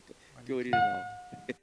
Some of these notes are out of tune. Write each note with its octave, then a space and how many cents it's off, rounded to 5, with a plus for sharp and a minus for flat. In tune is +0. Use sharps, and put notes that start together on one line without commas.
F#5 -40